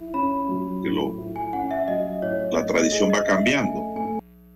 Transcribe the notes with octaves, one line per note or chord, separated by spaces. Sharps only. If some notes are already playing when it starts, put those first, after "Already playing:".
Already playing: E4
C#4 B5
F#3
A2
E4
G#5
C#4 F#5
E5
F#3 D#5
A2 C#5
A3 D#5
D#5
G#4 D#5
D#5
C#4 E5
A3 G#5
A3 G#5